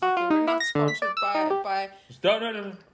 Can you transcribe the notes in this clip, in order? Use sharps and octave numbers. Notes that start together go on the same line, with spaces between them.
F#4
F4
D#4
E4
A#6
D3
B6
D5
E6
D#4
G4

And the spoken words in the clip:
Okay, we're not sponsored by by Don't, no, no, no.